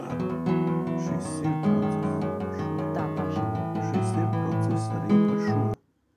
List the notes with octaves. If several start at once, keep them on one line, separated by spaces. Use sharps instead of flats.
E2
F#3
E2
E3 F#3
E2
E3
F#2
D#3
D#3
F#2 G#3
D#3
F#2
F#2
F#2
D#3
F#2
D#3
F#2
A2
E3
A2
A2 F#3
A2
E3
A2
A2
E3
E3 G#3
E3
A2